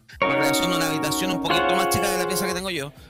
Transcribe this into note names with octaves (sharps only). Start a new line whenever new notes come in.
C#4 D#4 F#4 A#4 C#5
F4 G#4 C5 C#5 F#5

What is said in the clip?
recreación de una habitación un poquito más chica de la pieza que tengo yo.